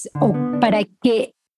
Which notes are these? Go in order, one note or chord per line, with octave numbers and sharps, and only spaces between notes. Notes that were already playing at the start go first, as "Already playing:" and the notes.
D3
B3
D4